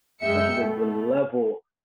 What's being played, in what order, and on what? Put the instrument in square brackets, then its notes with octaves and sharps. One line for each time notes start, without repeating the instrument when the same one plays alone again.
[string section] F#2 G#3 E5 G5 C#7
B2 A3